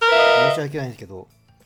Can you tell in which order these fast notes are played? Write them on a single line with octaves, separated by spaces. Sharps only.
A#4 B4 E5 F4 D#5